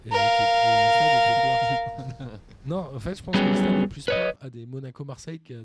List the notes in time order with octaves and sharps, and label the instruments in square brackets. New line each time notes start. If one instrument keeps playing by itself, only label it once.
[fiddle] A#4 F5
[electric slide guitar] F#3 G3 B3 C#4 G4 G#4
B4 C#5 D#5